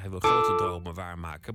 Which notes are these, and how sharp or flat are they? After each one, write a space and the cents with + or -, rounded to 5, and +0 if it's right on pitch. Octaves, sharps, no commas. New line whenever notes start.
F4 -5 A4 +0 D6 +0